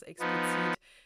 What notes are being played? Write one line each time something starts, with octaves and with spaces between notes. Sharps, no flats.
F3 B3 D#4